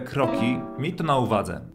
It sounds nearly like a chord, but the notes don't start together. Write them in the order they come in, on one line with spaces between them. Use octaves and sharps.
E4 A#3 C#4 G3